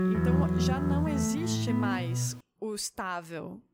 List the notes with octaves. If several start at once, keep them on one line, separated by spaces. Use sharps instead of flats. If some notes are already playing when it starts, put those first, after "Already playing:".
Already playing: F#3
E2
F#3
E2
A3
A2
B3
B2